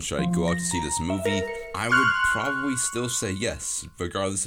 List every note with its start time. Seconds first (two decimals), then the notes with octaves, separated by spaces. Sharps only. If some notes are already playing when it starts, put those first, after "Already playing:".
0.19 F3
0.48 A#6
0.71 A#5
1.10 E5
1.25 A#4
1.47 C#7
1.89 C6 C#6 F6 F#6